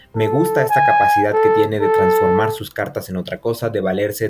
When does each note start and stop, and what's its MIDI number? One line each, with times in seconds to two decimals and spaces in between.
0.16 0.66 69
0.70 1.24 80
1.33 1.66 69
1.81 2.56 69